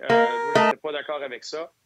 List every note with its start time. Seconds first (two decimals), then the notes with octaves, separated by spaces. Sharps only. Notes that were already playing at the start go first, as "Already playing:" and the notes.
0.10 A#3 A#4
0.55 A3 D#5